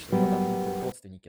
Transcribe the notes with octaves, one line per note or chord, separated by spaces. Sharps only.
F#3 G3 A#3 B3